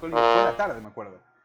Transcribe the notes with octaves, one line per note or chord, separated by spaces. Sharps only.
A#2